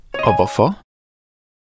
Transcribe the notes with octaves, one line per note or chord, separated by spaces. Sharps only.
C#5 D#5 G#5 C6